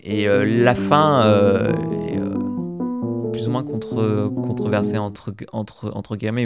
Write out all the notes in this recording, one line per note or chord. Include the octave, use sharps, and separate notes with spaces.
A3
C3
G3
G2
A3
A2
A#3
E3
G#3
G2
B3
F3
B3
A#2
A3
D3
A3
B2
C4
B2
G#3
G#2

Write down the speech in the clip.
Et euh, la fin euh, est euh, plus ou moins contre, controversée entre, entre, entre guillemets.